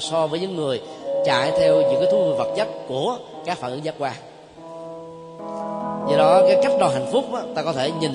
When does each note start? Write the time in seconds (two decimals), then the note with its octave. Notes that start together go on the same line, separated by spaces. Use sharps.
0.03 D#3
0.86 D#3
1.00 C#3
1.14 D#3
1.27 E3
1.48 D#3 F#3
1.68 E3
1.82 D#3
1.95 C#3
2.09 D#3
2.31 E3
2.51 D#3
3.33 D#3
4.57 E3
5.39 E3 G#3
5.59 E3 G#3
5.80 G#3 B3
6.00 F#3 A3
6.21 A3 C#4
7.86 G#3 B3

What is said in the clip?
so với những người chạy theo những cái thú vui vật chất của các phản ứng giác quan. Do đó cái cách đo hạnh phúc đó, ta có thể nhìn